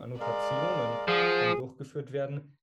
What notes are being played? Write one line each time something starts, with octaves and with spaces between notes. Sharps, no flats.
G#3 A#4 D5 F5
F3 G#4 F5 F#5